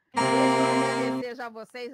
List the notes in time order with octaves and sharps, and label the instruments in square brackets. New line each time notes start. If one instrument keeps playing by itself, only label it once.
[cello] C3 [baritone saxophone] A#3 [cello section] C4 [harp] A#5